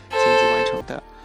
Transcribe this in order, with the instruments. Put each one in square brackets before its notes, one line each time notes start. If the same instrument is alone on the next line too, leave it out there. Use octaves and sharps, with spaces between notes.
[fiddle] A4 C5